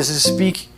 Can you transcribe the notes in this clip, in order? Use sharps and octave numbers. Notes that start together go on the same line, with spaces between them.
A2 F#3 B3 E4 C5